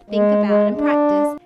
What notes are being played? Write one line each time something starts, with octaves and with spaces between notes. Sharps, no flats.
G#3
G#3
D4